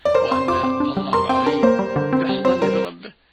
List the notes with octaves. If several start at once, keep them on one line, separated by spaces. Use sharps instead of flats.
D5
A#4 C5
C4 C6
F4 D6
C4
D4
G3
A#4 C6
C4 G5
D4 A#4
A#3 C5
G3
D3
C4
G3
C4 C5
G3 A#4